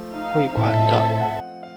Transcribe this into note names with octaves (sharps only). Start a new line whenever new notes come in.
D#4 F5
A2 C4 A4 E5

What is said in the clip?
汇款的。